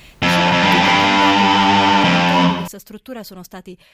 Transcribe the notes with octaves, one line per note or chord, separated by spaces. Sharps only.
F2
F2
G2
F2
G2
F2